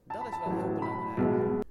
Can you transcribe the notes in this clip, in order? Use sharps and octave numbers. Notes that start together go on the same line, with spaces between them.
A5
B5
A5
A1 A2 F#3
B5
B1 B2 G#3